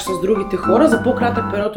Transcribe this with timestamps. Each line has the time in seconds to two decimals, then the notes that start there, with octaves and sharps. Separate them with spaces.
0.06 C4 C6
0.35 G3 D6
0.63 A2 E6
0.92 G2 F#6
1.21 G2
1.35 E6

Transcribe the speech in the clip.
с другите хора за по-кратък период